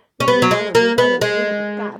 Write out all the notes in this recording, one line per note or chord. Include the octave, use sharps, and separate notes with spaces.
C#4
B3
F#3
G#3
A#3
B3
G#3